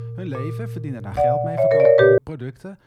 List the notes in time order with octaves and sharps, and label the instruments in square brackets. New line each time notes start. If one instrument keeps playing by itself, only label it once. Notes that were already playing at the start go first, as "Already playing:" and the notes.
Already playing: [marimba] A#2
A#2
B2 D5 F#5
C#5 E5
A#4 C#5
D5
A#4 C#5
A#2 G4 B4